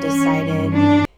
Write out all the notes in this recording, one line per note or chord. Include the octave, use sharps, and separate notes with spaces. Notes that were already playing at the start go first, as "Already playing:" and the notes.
Already playing: G2 E3 C#4
D4